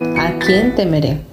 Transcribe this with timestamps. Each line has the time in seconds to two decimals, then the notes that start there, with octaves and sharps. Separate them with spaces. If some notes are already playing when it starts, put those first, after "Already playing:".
Already playing: E3 B3 D#7
0.16 C#7
0.41 A6
0.46 B6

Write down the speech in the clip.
¿a quién temeré?